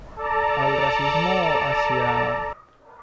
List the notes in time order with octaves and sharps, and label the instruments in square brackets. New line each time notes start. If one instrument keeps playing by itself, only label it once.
[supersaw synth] A4 D5 A5 A#5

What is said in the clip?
al racismo hacia